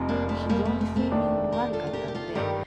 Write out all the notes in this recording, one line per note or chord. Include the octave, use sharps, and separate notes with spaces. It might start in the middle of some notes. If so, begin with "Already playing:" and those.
Already playing: F1 F2 C3
A#3 D4
A3
G3 A#3
A3
A3
A3 C4
D#2 D#3 A3 D4
G4 A#4
F4 A4
A4
G4 A#4
G4
F4 A4
G2 D#3 G3 G4 A#4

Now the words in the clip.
もう非常に睡眠悪かったので